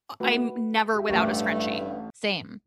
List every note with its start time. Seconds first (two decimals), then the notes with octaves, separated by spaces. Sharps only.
0.20 A3 F#4 B4
0.94 G4 E5
1.09 A1 G2 A3 G4 A#4